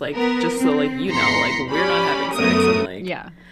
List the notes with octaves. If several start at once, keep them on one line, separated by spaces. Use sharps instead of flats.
B3 A#4
C4
G#1 E2 A#5 C6 B6 C#7
C#4 G4 D5 B5
F#2 A3 B3 A#4 D#6